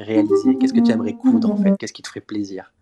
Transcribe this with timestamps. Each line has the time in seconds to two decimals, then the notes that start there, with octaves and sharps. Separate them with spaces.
0.15 D#4
0.29 G4
0.44 C4
0.59 C4
0.73 A#3
1.24 C4
1.31 A#3
1.45 G#3
1.60 G3